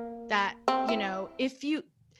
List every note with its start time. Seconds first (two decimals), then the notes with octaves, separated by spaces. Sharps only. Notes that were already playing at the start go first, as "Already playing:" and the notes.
Already playing: A#3
0.68 C4
0.88 E4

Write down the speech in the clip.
that you know if you